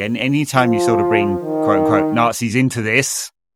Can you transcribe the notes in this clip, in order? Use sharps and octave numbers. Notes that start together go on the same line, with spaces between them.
F3
D#3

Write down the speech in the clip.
And anytime you sort of bring quote unquote Nazis into this,